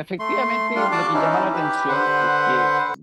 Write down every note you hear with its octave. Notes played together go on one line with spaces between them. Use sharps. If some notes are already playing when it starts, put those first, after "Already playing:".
A3 C6
G3 D4 F4 C6
F#4 D5 A5 D6
E3 C#4 D#4 E4
G4 B4
D3 B4 C5 F#5